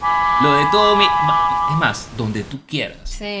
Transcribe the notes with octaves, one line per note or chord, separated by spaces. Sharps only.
G#5 B5 D6